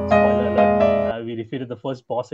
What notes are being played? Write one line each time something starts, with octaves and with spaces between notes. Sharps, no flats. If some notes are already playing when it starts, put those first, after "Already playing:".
Already playing: F2 G#3 D5
G#3 D#5 F5
G#3 D#5 F5
D5 E5